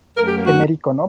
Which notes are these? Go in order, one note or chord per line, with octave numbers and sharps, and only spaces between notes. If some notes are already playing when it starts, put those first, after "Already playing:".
F#2 F#3 A3 A#4
G4
A#3
F#4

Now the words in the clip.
genérico, ¿no?